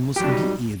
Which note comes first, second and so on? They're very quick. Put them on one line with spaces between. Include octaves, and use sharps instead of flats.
G4 F#3 D4 G3 D#4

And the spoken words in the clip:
muss, um die Ehe